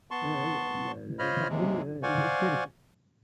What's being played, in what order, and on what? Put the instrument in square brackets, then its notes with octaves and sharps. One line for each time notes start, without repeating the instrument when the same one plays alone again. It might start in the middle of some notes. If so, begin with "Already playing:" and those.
[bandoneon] B3 A5 C6 C#6
F4 C5 C#5 D#5 B5 F6
D#2 C3 G#3
C5 D5 F5 F#5 G#5 C#6